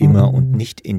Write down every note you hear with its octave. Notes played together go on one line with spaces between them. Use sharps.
D3
G#2
C3